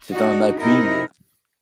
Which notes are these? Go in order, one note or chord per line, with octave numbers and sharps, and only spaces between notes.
D4 D#4 F#4
C3 D#4 E4 A#4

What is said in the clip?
C'était un appui, mais